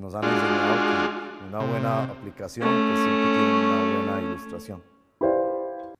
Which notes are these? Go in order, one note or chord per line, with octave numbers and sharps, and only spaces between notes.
G#3 D4 F4 F#4
C3
A3 C#4
E4 G4 B4 C5 D5 F5